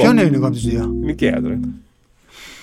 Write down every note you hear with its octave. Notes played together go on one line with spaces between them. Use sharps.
D3 G3 D4
B1 B2 G#3 B3 F4
D2 D3 G#3 B3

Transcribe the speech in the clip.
Ποιο είναι ο Ιωνικό από τους δύο; Νικαία, ρε.